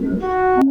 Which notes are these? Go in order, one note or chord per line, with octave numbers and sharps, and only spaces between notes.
F#4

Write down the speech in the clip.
years, and